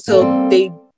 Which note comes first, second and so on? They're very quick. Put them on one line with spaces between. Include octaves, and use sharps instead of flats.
A#3 A4 G3 C4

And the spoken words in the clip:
So they